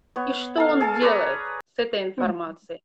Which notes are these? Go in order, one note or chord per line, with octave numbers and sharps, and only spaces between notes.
B3 C#5
A4 F5
G#4 A4 A5
B4 C#5 D5 A#5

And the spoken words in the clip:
и что он делает с этой информацией.